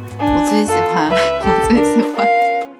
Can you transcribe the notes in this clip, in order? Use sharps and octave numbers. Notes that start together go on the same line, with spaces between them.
D4 G#5
F4 A4
B4 E5
G4 A4
D4 A#4
A#4 F5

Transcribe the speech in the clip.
我最喜欢，我最喜欢，